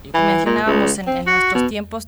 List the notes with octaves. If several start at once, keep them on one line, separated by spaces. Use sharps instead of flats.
E3
A#2
C#2
C4
F#4
B2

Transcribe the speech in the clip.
eh, mencionábamos en, nuestros tiempos